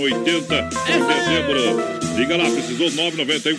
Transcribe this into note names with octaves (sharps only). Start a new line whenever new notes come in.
E3 A#3 F4 C5
E2 E5
C5
E3 A#3 F4
A#4
E2 C5
D5
E3 A#3 F4
E5
E2
E3 A#3 F4